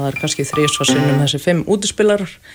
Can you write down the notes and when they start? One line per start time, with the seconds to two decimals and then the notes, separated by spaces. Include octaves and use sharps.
0.16 D7
0.53 D6
0.88 C3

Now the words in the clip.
það er kannski þrísvarsinnum þessi fimm útispilarar